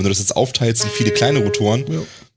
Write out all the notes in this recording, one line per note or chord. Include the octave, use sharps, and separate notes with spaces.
G#3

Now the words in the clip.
Wenn du das jetzt aufteilst in viele kleine Rotoren, ja.